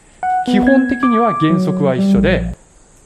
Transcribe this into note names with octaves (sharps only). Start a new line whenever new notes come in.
F#5
B3
G#6
D6
F#3
G3
A#1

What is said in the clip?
基本的には原則は一緒で